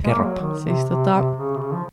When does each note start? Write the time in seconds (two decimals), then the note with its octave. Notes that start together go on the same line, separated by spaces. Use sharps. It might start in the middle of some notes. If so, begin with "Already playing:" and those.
0.04 G#3
0.09 A#3
0.20 G#3
0.25 F#3
0.41 D#3
0.65 C3
0.89 C3
1.12 C3
1.36 C#3
1.55 C3
1.59 C#3
1.73 F3